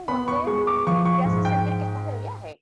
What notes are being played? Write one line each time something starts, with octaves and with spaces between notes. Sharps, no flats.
B3 B5
C#6
G#3 C#6
D6
F3 C#6
C#6
G#2
G5